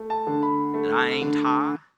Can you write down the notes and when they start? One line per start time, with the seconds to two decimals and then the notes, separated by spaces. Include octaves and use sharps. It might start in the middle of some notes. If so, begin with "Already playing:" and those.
Already playing: A3
0.10 A5
0.27 D3
0.43 B5
0.74 A3
1.22 D3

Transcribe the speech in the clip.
But I aimed high